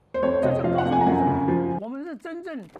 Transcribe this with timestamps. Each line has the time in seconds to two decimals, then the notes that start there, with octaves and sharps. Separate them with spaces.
0.14 C5
0.23 F2 C#5
0.43 C3 D#5
0.64 F3 F5
0.78 F#5
0.86 F2
0.92 G#5
1.01 A#5
1.07 F#2 G#5
1.27 C#3
1.48 F3